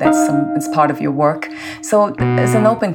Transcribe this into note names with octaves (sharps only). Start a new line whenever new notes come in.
D#4 F5
B2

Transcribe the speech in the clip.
that's some it's part of your work. So, as an open